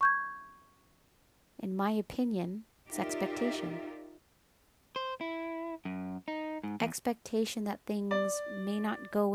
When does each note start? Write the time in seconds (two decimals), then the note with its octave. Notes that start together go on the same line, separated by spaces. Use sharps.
0.01 C#6 G6 G#6
2.89 D#4 F4 G4 A#4 D5 E5
4.96 C5
5.21 E4
5.85 F#2
6.28 D#4
6.64 G#2
6.81 E2
8.11 D5